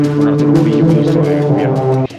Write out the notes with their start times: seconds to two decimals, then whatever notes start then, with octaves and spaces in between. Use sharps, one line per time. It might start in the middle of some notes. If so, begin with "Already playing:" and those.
Already playing: D3
0.40 D3
0.53 E3
0.66 D3
0.80 E3
0.93 D3
1.07 E3
1.21 D3
1.49 C3
1.56 D3
1.64 C3